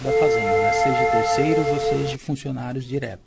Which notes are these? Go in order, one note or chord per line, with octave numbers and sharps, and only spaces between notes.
A4 F5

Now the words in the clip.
da fazenda, né, seja terceiros ou seja funcionários diretos.